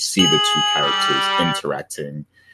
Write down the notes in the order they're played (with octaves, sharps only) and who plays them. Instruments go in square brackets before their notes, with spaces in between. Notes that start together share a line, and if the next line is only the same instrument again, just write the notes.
[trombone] G#4 [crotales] F#7
[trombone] G3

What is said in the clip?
see the two characters interacting,